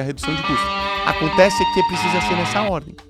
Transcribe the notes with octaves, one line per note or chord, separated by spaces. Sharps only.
C#4
G3
C#2 A#5
G#2
B2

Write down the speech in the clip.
a redução de custo. Acontece que precisa ser nessa ordem: